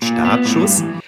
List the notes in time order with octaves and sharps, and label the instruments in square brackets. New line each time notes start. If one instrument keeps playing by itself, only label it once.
[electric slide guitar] A#2
B3
A2
G2
E3